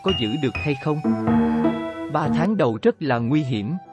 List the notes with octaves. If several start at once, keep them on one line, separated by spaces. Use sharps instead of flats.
F7
D#7
A2
D#2
E4
D#2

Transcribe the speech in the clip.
có giữ được hay không? Ba tháng đầu rất là nguy hiểm,